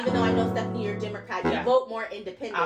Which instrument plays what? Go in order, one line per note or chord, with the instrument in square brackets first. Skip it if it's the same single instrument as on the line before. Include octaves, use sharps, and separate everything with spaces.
[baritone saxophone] F#2 [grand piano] A2 F#3 B3
[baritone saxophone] E2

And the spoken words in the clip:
Even though I know Stephanie, you're a Democrat, you Yeah. vote more independent.